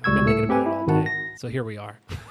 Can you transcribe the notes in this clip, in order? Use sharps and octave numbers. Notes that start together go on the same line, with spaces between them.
C#2 G3 C#6 E6 G#6
A2 A3 A4 E6 C#7
C4 G4 B4 G#5
E4
G#1 D#3 F#4 F#5 A5
A#6